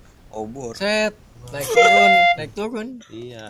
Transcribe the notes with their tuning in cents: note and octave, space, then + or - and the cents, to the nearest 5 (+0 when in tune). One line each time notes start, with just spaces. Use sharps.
F5 -5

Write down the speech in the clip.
obor set naik turun naik turun Iya.